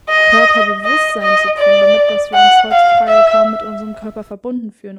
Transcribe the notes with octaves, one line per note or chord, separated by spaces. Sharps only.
D#5
D#5
D#5
D5
F#5
F5
E5